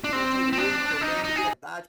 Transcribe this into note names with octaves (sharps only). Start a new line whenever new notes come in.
D4
C4
C4
D4
D#4
D#4
G#4